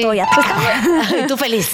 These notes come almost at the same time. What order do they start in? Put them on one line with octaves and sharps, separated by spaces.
A5 B5 F6